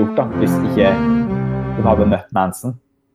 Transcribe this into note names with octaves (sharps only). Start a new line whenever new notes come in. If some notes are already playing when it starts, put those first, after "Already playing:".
Already playing: A3
F2 C3 F3
D2 C3 A#3
C2 C3 G3
E2 C3